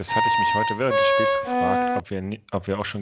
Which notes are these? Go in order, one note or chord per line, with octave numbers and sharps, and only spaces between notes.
A#5
C#5
B3